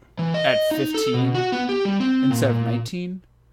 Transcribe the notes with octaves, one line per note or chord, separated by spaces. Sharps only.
E3
D#5
D#4
A4
B2
F#4
B3
G4
G3
C4
A#2
A#2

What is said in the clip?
at fifteen instead of 19